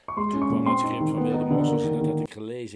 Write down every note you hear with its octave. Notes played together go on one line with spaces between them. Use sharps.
C#6
G#3 C6
C#4
C#6
A#2
C4 C6
D#4
D#3
B3
D#4
D3
A#3
D#3
D#3